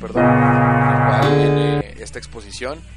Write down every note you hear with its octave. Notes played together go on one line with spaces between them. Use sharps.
A#2 C#3 B3 F4 D#5
D3 G#4